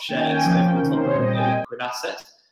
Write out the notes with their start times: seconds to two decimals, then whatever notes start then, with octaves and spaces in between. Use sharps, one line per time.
0.09 D#3 A#3 C#4 G5
0.19 G#5
0.30 G5
0.44 F3 A#3 C#4
0.80 C3 D#3 A#3 C#4
0.92 C5
1.04 C#5
1.15 A#2 G3 C4 D#5
1.27 G5
1.39 G#5